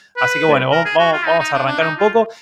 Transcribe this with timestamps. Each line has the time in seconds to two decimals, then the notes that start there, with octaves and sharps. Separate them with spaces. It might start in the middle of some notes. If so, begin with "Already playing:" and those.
0.17 B4
0.72 A#4
0.85 G#4
0.99 F#4
1.13 F4
1.26 D#4
1.40 D#4
1.54 D4
1.67 D4
1.80 D#4
1.98 F4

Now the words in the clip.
Así que bueno, vamos, a arrancar un poco.